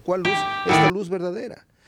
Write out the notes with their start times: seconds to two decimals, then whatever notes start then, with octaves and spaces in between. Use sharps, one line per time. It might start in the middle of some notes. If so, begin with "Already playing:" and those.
0.25 G4
0.69 A2 D#3 E4 D5 F#5 G5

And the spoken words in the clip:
¿Cuál luz? Esta luz verdadera.